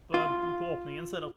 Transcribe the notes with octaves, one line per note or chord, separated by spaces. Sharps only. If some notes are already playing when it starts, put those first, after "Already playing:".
F4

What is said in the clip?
På åpningen så er det